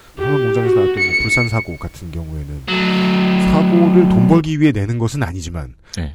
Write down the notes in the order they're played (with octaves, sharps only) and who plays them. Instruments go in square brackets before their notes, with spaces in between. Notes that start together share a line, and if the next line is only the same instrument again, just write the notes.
[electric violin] G4
F#4
C#7
[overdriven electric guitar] F#3 A3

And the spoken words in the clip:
삼성 공장에서 나왔던 뭐 불산 사고 같은 경우에는 사고를 돈 벌기 위해 내는 것은 아니지만 네.